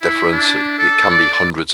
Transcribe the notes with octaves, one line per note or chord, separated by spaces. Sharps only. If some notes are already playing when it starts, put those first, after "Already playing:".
Already playing: E4
D4
A4
D5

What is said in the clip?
difference. It, it can be hundreds